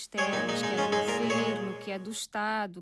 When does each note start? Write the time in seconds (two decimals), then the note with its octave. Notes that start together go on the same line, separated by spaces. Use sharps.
0.18 G#3 G#4 C#5
0.33 A#2 D#4
0.49 G#3 D#4
0.63 G#3 D#4
0.77 G#3 C#4 F4
0.92 G#3 D#4 G#4
1.08 A#2 F4 A#4
1.23 A#2
1.30 G#4 C#5
1.38 G#3